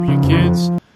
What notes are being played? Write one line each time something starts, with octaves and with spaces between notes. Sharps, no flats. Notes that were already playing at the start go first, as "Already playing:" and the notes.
Already playing: F3
C#3
F2
E3
F2 F3